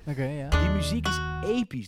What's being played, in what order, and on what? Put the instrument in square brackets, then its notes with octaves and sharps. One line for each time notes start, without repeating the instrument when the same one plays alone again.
[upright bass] D#2 [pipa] G#3 D4
[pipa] F#4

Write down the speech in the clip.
Oké, ja. Die muziek is episch.